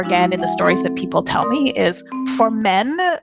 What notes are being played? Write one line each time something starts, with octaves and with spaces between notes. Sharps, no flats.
F3 G#3 D4 E4 F#4
E5 F#5 G#5
C4 A4 C6
A#4 D5 C6 D#6
C4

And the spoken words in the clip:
again in the stories that people tell me, is for men,